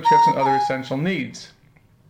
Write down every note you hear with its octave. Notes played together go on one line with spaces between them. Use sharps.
A#5
A#5
G#5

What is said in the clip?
trips, and other essential needs.